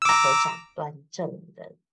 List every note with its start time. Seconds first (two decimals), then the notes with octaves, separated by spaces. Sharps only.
0.02 E6
0.05 D6
0.09 A#5